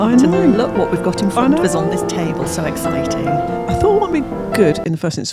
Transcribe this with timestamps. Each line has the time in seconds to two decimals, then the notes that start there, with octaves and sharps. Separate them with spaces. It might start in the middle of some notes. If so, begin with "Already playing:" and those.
Already playing: A2
0.12 F3 A3
0.33 A2 C5
0.53 F3 A3
0.75 A2 A#4
0.95 F3 A#3
1.16 A2 C5
1.37 F3 A#3
1.59 A2 D5
1.80 F3 A#3
2.01 A2
2.22 F3 A#3
2.42 E2
2.63 E3 A3 C4
2.84 E2 E5
3.05 E3 A3 C4
3.27 A#2 F5
3.47 F3 A#3
3.69 A#2 F5
3.89 F3 A#3
4.10 A2
4.31 E3 G3 A#3
4.52 A2 E5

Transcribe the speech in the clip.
I know. And look what we've got in front of us on this table. So exciting. I thought it would be good in the first instance.